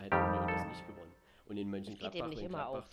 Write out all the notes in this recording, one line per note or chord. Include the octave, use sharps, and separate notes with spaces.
F2 D#3 G3 G4
A4